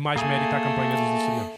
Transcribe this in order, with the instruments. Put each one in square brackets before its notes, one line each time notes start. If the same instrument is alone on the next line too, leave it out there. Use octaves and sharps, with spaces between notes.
[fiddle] A3 [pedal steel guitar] A#3 G#4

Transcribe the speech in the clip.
mais mérito à campanha dos açorianos.